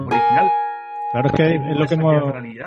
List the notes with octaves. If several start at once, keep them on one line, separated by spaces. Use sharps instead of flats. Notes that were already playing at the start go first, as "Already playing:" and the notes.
A#4 G#5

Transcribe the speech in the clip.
original. Claro, es que es lo que hemos